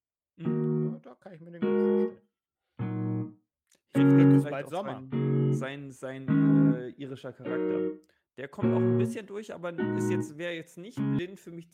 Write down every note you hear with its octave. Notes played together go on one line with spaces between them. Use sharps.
D#3 A#3 F#4
G#3 F#4 A#4
A#2 F#3 D#4
C#3 F#3 C#4 A#4 C#5
C#3 F#3 A#3 D#4 G#4
D#3 G#3 C#4
F#3 D#4 A#4 C#5
A#2 A#3 F#4 C#5
A#2 G#3 D#4 F#4
C#3 G#3